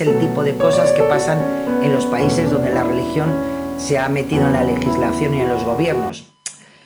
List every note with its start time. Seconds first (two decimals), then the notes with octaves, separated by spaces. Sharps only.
0.06 B2 F#3 A3 A4
0.60 C#5
0.73 D5
0.86 C#5
1.00 A4
1.13 F#4
1.40 C#4
1.67 B3
2.19 E2 B2 A3 C#4
2.46 D4
2.73 E4
3.26 C#4
4.32 E2 C#3 F#3 B3
4.86 E4
5.40 F#4
5.92 F#4